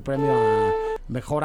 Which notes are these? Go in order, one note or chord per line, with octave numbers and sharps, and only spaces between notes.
A4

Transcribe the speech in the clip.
premio a mejor